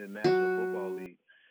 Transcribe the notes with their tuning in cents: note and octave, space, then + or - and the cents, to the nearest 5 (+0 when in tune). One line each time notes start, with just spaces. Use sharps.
F#3 +0 F#4 +0